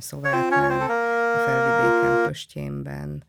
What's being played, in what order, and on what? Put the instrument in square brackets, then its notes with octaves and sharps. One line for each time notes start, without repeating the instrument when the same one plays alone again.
[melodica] C#5
[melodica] C4 C5 [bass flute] F4
[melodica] C#4 C#5
C#5
C4 C5
A4
A#3 A#4
[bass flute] F4